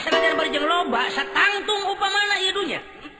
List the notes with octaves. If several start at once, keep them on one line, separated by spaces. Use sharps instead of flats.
F#4 G4 A#4 E5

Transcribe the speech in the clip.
senajan jeung loba satangtung upamana hidupnya